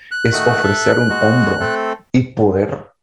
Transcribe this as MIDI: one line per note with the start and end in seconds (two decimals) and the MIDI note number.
0.11 1.75 90
0.32 0.62 51
0.32 0.62 57
0.32 0.62 66
0.63 0.91 69
0.63 0.91 76
0.63 0.91 81
1.09 1.54 56
1.09 1.54 66
1.60 1.93 57
1.60 1.93 60
1.60 1.93 69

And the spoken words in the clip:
es ofrecer un hombro y poder